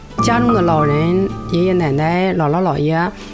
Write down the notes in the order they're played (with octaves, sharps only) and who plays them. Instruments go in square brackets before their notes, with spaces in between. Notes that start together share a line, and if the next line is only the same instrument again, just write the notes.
[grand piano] A#1 A2 F#3 D6
D#6
D6